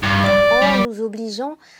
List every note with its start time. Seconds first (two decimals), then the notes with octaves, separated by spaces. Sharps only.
0.03 G2
0.24 D5
0.62 G3